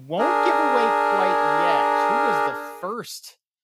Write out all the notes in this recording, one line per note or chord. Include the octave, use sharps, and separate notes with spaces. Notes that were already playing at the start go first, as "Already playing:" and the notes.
D4 G#4 A#4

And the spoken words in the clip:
won't give away quite yet who was the first